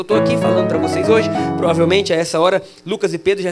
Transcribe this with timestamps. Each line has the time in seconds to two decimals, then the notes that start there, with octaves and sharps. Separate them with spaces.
0.11 A2 E3 C#5
0.41 A2 F#3 C#5
0.57 D#5
0.73 F#2 D#3 F#3 E5
0.83 F#5
0.93 E5
1.03 G#2 E3 D#5
1.19 E5
1.35 F#2 C#3 E3 F#5
1.65 F#2 E3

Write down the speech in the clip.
Eu estou aqui falando para vocês hoje, provavelmente a essa hora, Lucas e Pedro já